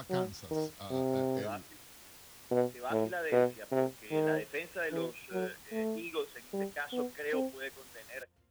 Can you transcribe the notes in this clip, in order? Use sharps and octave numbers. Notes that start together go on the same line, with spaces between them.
F#3
D#3
C3
B2
A2
B2
C3
D#3
E3
F#3
A3
G3
B3
C4